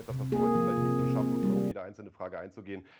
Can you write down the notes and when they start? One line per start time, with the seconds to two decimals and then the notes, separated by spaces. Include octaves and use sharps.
0.10 C3
0.32 A#3 G#4
0.55 F3
0.77 C3
0.99 C3
1.21 A#3
1.43 G3